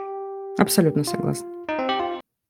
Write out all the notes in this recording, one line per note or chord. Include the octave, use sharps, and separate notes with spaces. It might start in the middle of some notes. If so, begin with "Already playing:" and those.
Already playing: G4
F4
D#4
C4
G4
F4